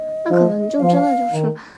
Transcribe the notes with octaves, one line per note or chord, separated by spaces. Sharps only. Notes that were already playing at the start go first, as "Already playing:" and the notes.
Already playing: D#5
F3
F3 F5
D#3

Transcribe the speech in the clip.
那可能就真的就是